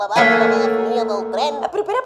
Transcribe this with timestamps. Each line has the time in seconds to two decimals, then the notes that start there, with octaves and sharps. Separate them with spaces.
0.16 A3 A#3 C#5 E5 F#5 G#5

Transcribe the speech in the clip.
lavabo i la megafonia del tren? Propera